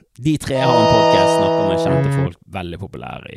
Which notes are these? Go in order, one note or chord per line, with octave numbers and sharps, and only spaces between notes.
E3 D#5 A#5
C#3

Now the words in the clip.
De tre har en podkast, snakker med kjente folk, veldig populær.